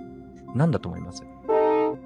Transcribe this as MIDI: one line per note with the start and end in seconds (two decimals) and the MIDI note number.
1.49 1.86 63
1.49 1.86 67
1.49 1.90 69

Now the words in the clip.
何だと思います？